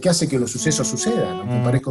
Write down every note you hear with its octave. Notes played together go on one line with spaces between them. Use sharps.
A3
F#4
B2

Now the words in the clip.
que hace que los sucesos sucedan, aunque parezca